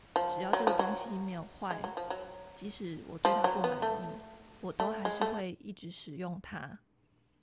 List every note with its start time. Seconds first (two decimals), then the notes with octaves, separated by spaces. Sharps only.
0.16 F3
0.53 F#3
0.67 F3
0.79 F#3
1.71 G#3
1.84 F#3
1.97 F3
2.10 F#3
3.25 F3
3.44 F#3
3.64 B3
3.82 A3
4.80 A3
5.05 G#3
5.21 A3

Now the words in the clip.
只要这个东西没有坏，即使我对它不满意，我都还是会一直使用它。